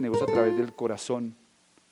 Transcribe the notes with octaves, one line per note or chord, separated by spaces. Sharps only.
A#4
C5
A4
F4